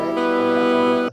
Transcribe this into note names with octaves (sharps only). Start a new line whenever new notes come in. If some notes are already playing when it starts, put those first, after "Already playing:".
Already playing: B2 G3 E4
B3 B4